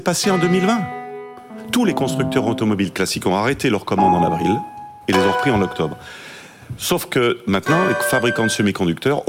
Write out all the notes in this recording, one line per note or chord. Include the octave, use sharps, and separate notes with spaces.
D3 B3
G#4
A3
C3 G3
G#5
B4 F#5
F#4 B4 D5 G6